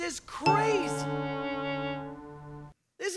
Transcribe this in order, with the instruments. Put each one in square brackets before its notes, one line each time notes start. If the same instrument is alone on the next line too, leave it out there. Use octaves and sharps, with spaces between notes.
[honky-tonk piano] D3 [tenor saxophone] C#4 [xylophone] A5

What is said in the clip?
is crazy. This